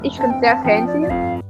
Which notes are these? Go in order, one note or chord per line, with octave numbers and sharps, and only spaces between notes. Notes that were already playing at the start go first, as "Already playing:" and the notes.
Already playing: F1
C4 A5
G5
A5
F3 G5
D5
D5
F2 F5